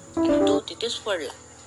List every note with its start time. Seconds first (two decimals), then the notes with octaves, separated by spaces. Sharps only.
0.17 E4
0.29 D4
0.40 G4